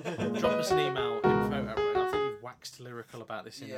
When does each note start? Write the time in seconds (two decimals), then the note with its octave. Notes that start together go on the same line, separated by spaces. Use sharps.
0.18 A#2 G#3
0.44 B4 D#5
0.70 F#4
0.98 G#4
1.24 C#2 B2 G#3 F#4 A#4
1.77 G#4
1.95 F#4
2.13 G#4